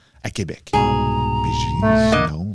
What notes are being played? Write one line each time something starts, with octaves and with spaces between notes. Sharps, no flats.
C2 G#2 B2 G#4 A#5
A3
D3 A#3 D#5